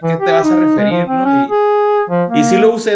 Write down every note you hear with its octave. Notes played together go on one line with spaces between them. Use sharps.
E3
G4
D#4
G#3
F3
C4
C#4
G#4
F3
A#3